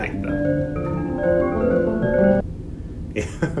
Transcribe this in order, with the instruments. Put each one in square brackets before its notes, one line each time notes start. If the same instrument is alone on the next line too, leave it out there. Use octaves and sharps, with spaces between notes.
[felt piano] G2
[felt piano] D3 [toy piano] D5
[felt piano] D3 [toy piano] C5
[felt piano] D3
[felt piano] F3 [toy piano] A4
[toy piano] E4
[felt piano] F3 [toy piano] D4
[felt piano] C4
[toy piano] D5
[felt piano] F3 [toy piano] C5
[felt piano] C4 [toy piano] G4
[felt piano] A3 [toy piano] A4
[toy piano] B4
[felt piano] F3 [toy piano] C5
[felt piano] A3
[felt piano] B2 [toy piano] D5
[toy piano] C5
[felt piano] G3
[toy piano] C5